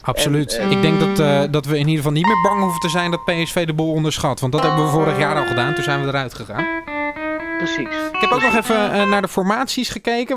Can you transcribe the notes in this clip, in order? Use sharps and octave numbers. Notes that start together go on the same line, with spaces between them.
G3
A#5 C6
C4 F#4
G3
F4
E4
D4
D#4
E4
D#4
F#4
A4
B3
C5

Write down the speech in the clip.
Absoluut. En, eh, ik denk dat, eh, dat we in ieder geval niet meer bang hoeven te zijn dat PSV de boel onderschat. Want dat hebben we vorig jaar al gedaan. Toen zijn we eruit gegaan. Precies. Ik heb ook nog even eh, naar de formaties gekeken.